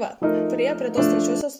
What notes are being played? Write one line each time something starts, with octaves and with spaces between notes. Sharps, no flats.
F3 A3 D#4 A#4
F3 A3 D4